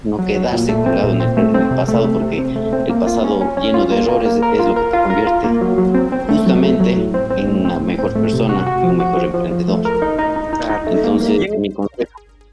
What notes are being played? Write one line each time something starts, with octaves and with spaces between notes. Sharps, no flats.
F#3
F#3
A#2
A3
C4
A#2
C4
A3
C4
C3
A3
A3
C3
C4
A3
C4
A#3
F4
C#4
C#4
C#4
F4
A#3
A#3
A#3
A#4
F4
A#4
F4
A#4
F4
A#3
F#3
F#3
C4
C4
A3
F#3
A3
F#3
A2
C4
C4
A2
C4
A2
C4
A3
C3
F#4
F#4
F3
F#4
F3
F3
F3
A3
A#4
D#4
D#4
D#4
D#4
D#4
A3
A#3
A#3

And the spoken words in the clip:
no quedarse colgado en el, en el pasado porque el pasado lleno de errores es lo que te convierte justamente en una mejor persona y un mejor emprendedor. Claro. Entonces, mi consejo